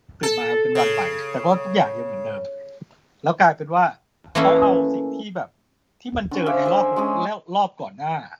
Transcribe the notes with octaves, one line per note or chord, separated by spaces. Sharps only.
A4
C#3
E3 A3 A#3 C#4 E4
D3 C#4
C5 E5 F5 D6
G#4 E5
G#3 C#4 G#4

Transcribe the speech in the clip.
ตื่นมาเป็นวันใหม่ แต่ก็ทุกอย่างยังเหมือนเดิมแล้วกลายเป็นว่าเขาเอาสิ่งที่แบบที่มันเจอในรอบแล้วรอบก่อนหน้า